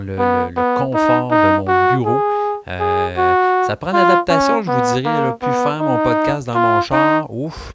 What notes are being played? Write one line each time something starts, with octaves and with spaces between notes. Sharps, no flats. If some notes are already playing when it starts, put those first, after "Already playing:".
B3
B3
D#4
D#4
F#4
G#4
G#4
F#4
F4
C#4
B3
A#3
B3
D#4
F4
D#4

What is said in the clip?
le, le- le confort de mon bureau. Euh, ça prend l'adaptation, je vous dirais, là, pu faire mon podcast dans mon char. Ouf,